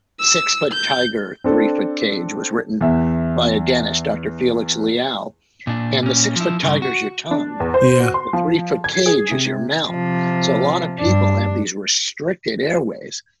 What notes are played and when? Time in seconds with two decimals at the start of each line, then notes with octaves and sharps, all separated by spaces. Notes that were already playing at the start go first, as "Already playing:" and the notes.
0.20 E6
0.72 G6
1.44 C4 D4 A4
2.81 E2 E5
5.67 A#2 D4
6.03 A#2 C#4
6.36 F3 E4
6.63 G2 C#3
6.82 F#4
7.31 D4
7.60 E2
7.74 C5
8.00 F#4
8.14 C6
8.33 F3
8.84 G#6
9.06 G#4
9.31 C3
9.89 C3 F3
11.00 G2 D4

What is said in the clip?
Six Foot Tiger, Three Foot Cage. Was written by a dentist, Dr. Felix Liao. And the six foot tiger is your tongue. Yeah. The three foot cage is your mouth. So a lot of people have these restricted airways